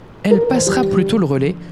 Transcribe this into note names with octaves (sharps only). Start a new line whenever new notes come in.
A#4
B4
C5
G3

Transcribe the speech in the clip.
elle passera plutôt le relais